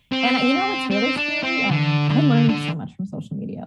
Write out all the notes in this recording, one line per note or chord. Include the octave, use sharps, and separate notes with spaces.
C4
C4
D4
C4
D3
D3
D3